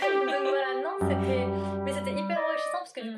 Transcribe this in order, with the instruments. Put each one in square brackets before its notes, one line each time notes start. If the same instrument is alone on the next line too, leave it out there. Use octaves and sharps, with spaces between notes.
[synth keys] G4
[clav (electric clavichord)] F#2 [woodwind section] G3
[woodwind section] D5 D#5